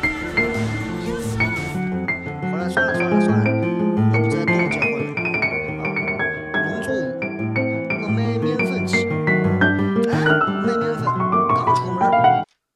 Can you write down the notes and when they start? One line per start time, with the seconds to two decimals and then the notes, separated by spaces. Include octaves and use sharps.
0.03 D#4 C7
0.21 F3
0.37 A#3 C7
0.54 A2
0.71 D#4
0.89 F3
1.06 A#3
1.23 A2
1.40 F2 C#7
1.57 D3
1.74 F#3
1.92 F2
2.08 F2 C7
2.26 D3
2.42 F#3
2.60 F2
2.77 C4 G6
2.88 G#6
2.94 F3
3.00 D7
3.11 G#3
3.28 A2
3.45 C4 D7
3.62 F3
3.79 G#3
3.97 A2
4.14 A#3 C#7
4.31 D3
4.48 F3 C7
4.59 C#7
4.65 D2
4.71 D7
4.82 A#3 D#7
4.99 D3
5.17 F3 D7
5.25 D#7
5.34 D2 D7
5.42 C#7
5.51 D#2
5.68 D#3
5.85 G3 D7
5.96 C#7
6.03 D#2
6.08 C#7
6.19 D#2 G#6
6.36 D#3
6.53 G3 G#6
6.70 D#2
6.88 C4
7.05 E3
7.22 G3 D7
7.39 A2
7.56 C4 C#7
7.74 E3
7.90 G3 D7
8.08 A2
8.25 A#3
8.42 D#3
8.59 F#3 D7
8.76 G2
8.93 A#3 C7
9.10 D#3
9.27 F#3 B6
9.44 G2
9.61 D4 G6
9.79 G3
9.96 A#3
10.13 D#3
10.26 F#6
10.30 D4 F6
10.41 E6
10.47 G3
10.64 A#3
10.81 D#3
10.99 B2
11.07 C6
11.15 F#3 C#6
11.32 A#3 D6
11.49 B2 C#6
11.67 B2 B5
11.84 F#3
12.01 A#3 G5
12.12 F5
12.18 B2
12.24 F#5